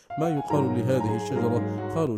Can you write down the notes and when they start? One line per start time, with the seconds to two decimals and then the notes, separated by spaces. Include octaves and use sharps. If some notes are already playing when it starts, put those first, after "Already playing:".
0.10 F5
0.24 F#5
0.37 G#5
0.50 G#2 F#3 A#4 A#5
0.93 G#5
1.00 A#5
1.09 G#4 G#5
1.30 G#4
1.35 G#2 F#3 A#3 A#4
1.57 G#3 G#4
1.78 F#3 F#4